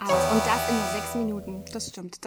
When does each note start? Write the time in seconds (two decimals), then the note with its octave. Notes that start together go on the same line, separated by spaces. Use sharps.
0.09 E2 D#3 B3 E4 G4 C#5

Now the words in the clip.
alles. Und das in nur sechs Minuten. Das stimmt.